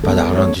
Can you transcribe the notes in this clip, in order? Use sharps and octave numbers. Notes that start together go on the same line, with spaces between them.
E3 G3 B3 A4
A3 C#4 C#5